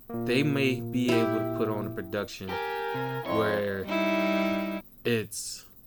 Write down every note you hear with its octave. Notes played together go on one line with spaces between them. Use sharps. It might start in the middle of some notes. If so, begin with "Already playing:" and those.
A#2 A#3
E4 G4
G4 A#4 G#5
C3
F2 E4 C#5 C6
G3 D#4 E4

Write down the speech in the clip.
they may be able to put on a production where it's